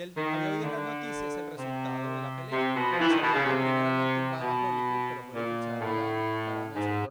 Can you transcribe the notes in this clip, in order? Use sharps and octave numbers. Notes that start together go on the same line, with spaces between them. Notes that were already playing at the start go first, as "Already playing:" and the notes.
D#3
D3
C3
C3
B2
F3
E3
D#3
B2
C#3
C3
B2
A#2
A2
G#2